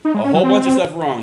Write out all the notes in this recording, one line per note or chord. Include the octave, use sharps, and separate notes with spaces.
D#4
G#3
C#4
F#3
C4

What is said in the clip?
a whole bunch of stuff wrong.